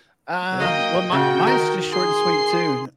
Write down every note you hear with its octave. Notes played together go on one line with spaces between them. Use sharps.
F#3 A#3 D#5 G5
A#2 C#3 F#4 G5
D#3 A#4
G#4 C6 C7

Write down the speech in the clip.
Uh, Well, my, mine's just short and sweet too.